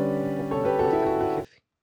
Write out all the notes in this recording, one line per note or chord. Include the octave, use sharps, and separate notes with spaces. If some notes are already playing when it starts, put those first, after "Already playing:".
Already playing: D3 G3 C#4 B4 D5
A4 C#5
G4 B4
F#4 A4
E4 G4
F#4
F#4